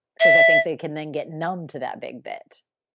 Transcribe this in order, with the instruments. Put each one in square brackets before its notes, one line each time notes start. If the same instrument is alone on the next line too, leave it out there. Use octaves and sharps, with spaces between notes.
[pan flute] E5